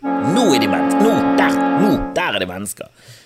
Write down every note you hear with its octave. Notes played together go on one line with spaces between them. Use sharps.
D3 F3 F#3 A#3 C#4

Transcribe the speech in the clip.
nå er de mennesker, nå, der, nå, der er de mennesker.